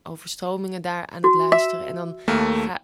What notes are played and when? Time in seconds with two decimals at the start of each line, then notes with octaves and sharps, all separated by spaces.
1.24 F#4
1.52 E5
2.28 D#2 A3 A#3